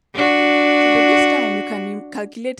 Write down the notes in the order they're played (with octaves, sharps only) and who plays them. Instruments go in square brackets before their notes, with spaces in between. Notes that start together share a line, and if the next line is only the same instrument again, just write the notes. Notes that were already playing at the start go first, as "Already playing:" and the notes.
[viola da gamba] D4 F#4